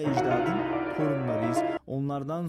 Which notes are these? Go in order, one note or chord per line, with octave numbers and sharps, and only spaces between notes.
C2 C3 D#3 C#5
F#4 F#5
F4 F5
E4 E5
D#4 D#5
D5
D5
C#5
D#4 D#5
E4 E5
F4 F5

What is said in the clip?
ecdadın torunlarıyız. Onlardan